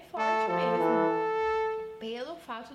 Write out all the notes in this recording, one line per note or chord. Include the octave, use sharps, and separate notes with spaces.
A3 A4
F3 A4
E3